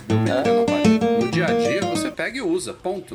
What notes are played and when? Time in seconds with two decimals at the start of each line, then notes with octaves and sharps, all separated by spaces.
0.10 A2
0.26 C#4
0.45 A#3
0.68 D4
0.84 A3
1.01 A#3
1.21 G4
1.33 E3
1.48 A#3
1.65 D5
1.82 F4
1.95 D#4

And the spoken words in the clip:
biometria é. no aparelho. No dia a dia você pega e usa, ponto.